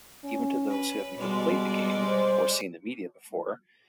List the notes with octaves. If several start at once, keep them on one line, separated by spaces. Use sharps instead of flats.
C#4
B4
B2 G3 G#3 D5
C5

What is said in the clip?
even to those who have never played the game or seen the media before,